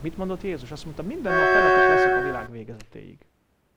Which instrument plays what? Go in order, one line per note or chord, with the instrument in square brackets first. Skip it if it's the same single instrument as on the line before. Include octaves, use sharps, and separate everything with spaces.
[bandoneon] F#4 C#5 [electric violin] E5 G6